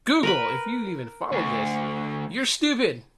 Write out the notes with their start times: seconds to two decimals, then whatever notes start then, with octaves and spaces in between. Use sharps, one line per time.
0.23 A#4 B4 B5
1.32 D2